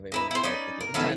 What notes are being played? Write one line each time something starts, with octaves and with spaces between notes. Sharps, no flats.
D#4 E4 B4
E4 C5
C#4 D#4 B4 D5
A#4
F#3 A3 B3 C#4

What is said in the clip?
vem uma música épica tipo. Não é